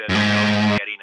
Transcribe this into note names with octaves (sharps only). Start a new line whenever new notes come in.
F#2
G#2